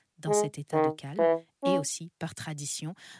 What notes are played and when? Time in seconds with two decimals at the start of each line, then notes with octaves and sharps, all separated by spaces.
0.28 G#3
0.73 D#3
1.19 E3
1.63 C#4